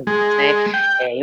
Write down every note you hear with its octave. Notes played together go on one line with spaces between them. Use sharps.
G#3
G5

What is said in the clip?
mães, né? É,